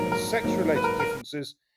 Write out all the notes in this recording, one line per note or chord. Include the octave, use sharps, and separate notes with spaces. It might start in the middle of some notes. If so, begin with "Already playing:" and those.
Already playing: A#1 G#2 F#3 A#4
A#4
G#1 G#2 F#3 A#3
B4
A#4
A#4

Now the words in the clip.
and sex related differences